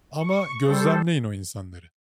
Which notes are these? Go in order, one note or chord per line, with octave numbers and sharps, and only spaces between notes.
C#6
G3 A4 C5